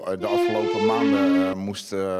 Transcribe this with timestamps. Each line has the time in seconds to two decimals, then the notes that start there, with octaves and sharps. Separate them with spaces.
0.18 F4
0.54 A4
0.89 C#4